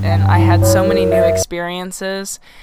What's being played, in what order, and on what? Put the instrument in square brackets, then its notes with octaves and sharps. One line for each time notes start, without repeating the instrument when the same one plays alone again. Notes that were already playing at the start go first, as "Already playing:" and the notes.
Already playing: [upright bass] G2
[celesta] G5
E4
[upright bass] F#2 [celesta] C#5
[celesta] A#4
E5